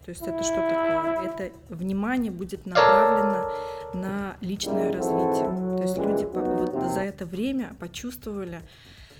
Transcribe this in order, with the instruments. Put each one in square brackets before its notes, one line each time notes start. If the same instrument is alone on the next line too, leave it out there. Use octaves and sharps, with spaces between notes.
[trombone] E4
[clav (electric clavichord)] A4 A#4 C#5 D5 F5
[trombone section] G#2 C#3 G3 A#3 E4
G#2 E3 C4 E4 F#4 A4
F#3
C#2 F#2 A#2 E3 G3 G#3
D#2 F#3 B3 D#4 F#4
D#2 C3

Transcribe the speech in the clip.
То есть это что такое? Это внимание будет направлено на личное развитие. То есть люди вот за это время почувствовали,